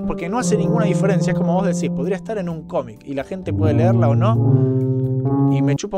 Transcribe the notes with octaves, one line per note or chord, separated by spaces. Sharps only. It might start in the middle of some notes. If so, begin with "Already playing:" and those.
Already playing: G3
F3
D#3
F3
F3
G2
G#2
A#2
C#3
C3
C#3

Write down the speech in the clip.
Porque no hace ninguna diferencia, es como vos decís, podría estar en un cómic y la gente puede leerla o no, y me chupa